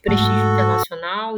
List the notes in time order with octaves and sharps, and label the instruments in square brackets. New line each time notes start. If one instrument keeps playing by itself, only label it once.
[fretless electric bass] G#2 F#3 A3 [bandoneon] F#4 A4